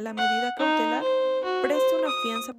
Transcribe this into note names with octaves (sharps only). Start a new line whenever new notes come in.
F#5
D#4
C5
F#4
C5
D#6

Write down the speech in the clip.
la medida cautelar preste una fianza